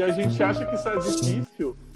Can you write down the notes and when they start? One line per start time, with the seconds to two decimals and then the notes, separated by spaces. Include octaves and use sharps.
0.09 E5
0.24 A#2
0.39 D4
0.56 D#5
0.68 D#5
0.86 E6
0.97 C5
1.08 E4
1.22 B2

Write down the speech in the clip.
e a gente acha que isso é difícil